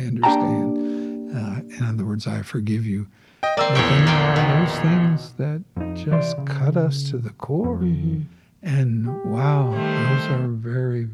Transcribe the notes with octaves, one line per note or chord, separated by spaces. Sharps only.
A#3 D4 G4 G5 A5 A#5
D#5 G5
A#3 C4 D5 E6
A#1 E2 C#5 G5
A#3 F4 G5
B2 D#3
F2 D#4
C2 E3 G4 D5 C6
C#3
F2
G4
D#3 G3 A3 A4 C5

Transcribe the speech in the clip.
understand. Uh, in other words, I forgive you. But then there are those things that just cut us to the core. Mm-hmm. And wow, those are very,